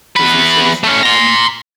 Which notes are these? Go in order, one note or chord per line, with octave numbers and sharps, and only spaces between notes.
E2 B4
A3 C#4
A#5 C6